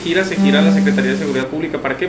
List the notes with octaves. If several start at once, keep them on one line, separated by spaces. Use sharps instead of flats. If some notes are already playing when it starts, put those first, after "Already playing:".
G3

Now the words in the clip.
gira, se gira a la Secretaría de Seguridad Pública, ¿para qué?